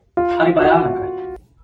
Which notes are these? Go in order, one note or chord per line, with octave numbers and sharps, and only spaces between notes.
F4
F#4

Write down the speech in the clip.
හරි භයානකයි.